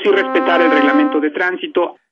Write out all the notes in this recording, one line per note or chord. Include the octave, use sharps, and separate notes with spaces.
C4